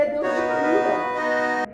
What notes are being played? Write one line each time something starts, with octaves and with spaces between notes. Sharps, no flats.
B3 D#4 F#4 C#5
B4
A#4
B4
B3 D#4 F#4 D#5